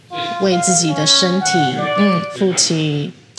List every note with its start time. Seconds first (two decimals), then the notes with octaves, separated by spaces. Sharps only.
0.11 F4
0.51 F5
0.89 C#4
1.41 F#5
1.78 D5